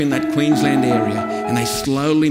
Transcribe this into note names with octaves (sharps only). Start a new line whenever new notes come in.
D#4 E4
A3 F#4
E4
F#4
A3 E5
E5
G#4
G#5